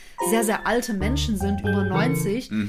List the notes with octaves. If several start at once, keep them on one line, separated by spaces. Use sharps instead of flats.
F4 G4 C5 A#5 B5
A6
D2 D3
F2 G5
G2 G4 G#4 G6
C#3 E3 A4 A#4 C#7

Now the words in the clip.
sehr sehr alte Menschen sind, über 90